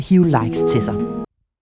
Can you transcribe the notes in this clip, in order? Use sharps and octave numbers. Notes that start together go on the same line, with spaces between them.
E3
B3
G#4
G#3
A#3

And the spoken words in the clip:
hive likes til sig.